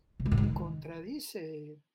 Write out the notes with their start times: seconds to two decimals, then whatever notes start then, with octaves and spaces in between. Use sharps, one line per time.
0.20 C3
0.26 G#3
0.32 A2
0.37 G#2
0.43 D#3